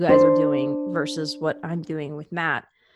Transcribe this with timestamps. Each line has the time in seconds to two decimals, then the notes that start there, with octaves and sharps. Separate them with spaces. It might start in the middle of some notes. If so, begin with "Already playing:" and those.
0.09 D4 C5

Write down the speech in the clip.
guys are doing versus what I'm doing with Matt.